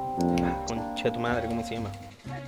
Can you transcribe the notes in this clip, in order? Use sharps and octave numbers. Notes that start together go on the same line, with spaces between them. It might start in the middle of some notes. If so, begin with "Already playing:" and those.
Already playing: G3 C4
F2 A#3 D4
G3
A#3 D4
A#3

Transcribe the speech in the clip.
Ah, Concha tu madre, ¿cómo se llama?